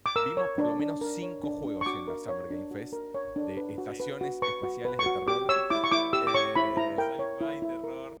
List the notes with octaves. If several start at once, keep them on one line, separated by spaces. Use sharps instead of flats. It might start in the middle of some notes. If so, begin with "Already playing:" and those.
D6
A#4 E6
C#5
D4
D4
A#4
C#5
D4
D4
C#6
F#4 D6
A#4
C#5
D4
F#4
A#4
C#5
D4
B4
F#4
B4
F#4
B4 C#6
F#4
B4
C#6
F#4
G4 D6
C#5 E6
E4 D6
C#6
E4 D6
G4 E6
D6
C#5 C#6
E4 B5
E4 A#5
A#4 G5
C#5
E4
E4
A#4